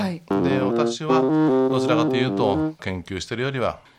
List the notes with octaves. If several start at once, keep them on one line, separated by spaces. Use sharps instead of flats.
G2
F2
G2
G2
A#2
C3
C3
D#3
C3
C3
D#3
C3
G2
C3
D#3